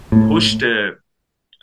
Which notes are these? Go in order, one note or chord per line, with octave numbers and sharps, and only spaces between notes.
A2